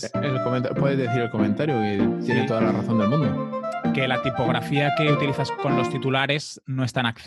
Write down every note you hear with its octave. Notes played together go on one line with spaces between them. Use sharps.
A#2 G3 D4 E5
D5
E5
D3 F3 A3 C4
F5
A#2 G3 C4 E4
G5
F3 A#3 D4 F4
A5
G5
E5
C3 G3 A#3 D4 F4
C5
D5
D5
D3 A3 C4 A4
C5
C5
E5
F5
A2 E3 A#3 D4 G5
E5
D5
E5
G5
E3 A#3 E4
G5
F5
E5
D3 F3 A#3 D5
C5
A#4
A#4
A#4
G4
E3 A#3 D4 F4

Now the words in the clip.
el, puedes decir el comentario que tiene toda la razón del mundo. Que la tipografía que utilizas con los titulares no es tan,